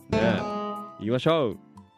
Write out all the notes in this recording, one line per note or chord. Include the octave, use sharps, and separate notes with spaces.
A3
F#3
A#2
G#3